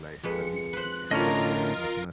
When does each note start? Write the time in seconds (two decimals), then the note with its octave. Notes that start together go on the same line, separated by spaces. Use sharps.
0.23 F2 G#3 B4 C#7
0.73 B4 C5 F#6
1.11 A2 D3 C#4 F4 A#4 D#5 A#5